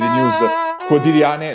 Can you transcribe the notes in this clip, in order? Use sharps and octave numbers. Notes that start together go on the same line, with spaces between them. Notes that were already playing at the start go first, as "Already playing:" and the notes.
Already playing: E4
F#4